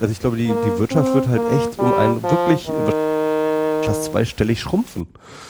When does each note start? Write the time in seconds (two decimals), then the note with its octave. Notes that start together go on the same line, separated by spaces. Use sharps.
0.47 A#3
0.91 C4
1.35 A#3
1.79 G3
2.24 F3
2.68 D#3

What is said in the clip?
also ich glaube, die, die Wirtschaft wird halt echt um einen wirklich fast zweistellig schrumpfen.